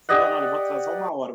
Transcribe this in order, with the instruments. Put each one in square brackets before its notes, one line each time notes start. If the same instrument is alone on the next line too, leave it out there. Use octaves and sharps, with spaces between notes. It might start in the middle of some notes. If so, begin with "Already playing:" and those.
[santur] G4 D5 D#5 F#5